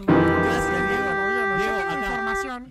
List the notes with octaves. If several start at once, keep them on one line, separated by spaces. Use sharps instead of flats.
F2 D#3 E3 G4